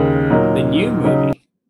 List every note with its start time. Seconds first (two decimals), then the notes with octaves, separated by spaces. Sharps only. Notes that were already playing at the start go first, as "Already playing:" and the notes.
Already playing: D#2 C#3 G#3 D#4 A#4
0.30 A#2 F#3 D#4 A#4
1.04 C#3 F#3 D#4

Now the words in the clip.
the new movie